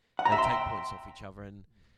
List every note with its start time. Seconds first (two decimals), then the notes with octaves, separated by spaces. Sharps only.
0.19 F#5
0.25 A#5
0.32 E5
0.38 C6
0.45 G5